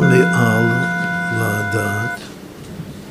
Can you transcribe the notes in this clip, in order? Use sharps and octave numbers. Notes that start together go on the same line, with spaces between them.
F3 B4 F5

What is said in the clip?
מעל לדעת?